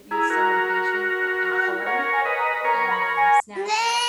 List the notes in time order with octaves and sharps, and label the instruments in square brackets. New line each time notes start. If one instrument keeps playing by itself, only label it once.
[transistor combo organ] E4 G#4 [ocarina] A#5
[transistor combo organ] F#4 A#4
[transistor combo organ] A#4 C#5 [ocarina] F#5
[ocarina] G#5
[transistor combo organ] B4 D#5
[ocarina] A#5
[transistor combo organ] A#4 C#5 [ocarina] A#5
[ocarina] B5
G#5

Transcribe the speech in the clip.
be so impatient at home and um, snap